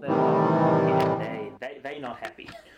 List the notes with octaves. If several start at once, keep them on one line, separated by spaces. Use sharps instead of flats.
A2 C3 D#3 E3 G3